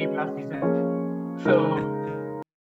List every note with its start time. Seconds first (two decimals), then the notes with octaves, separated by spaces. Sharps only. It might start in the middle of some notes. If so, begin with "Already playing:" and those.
Already playing: G#3 C#4 F#4 B4 D#5
0.62 F3 A#3 C#4 G#4 C#5
1.45 C#3 G#3 D#4 A#4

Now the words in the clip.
him last season. So,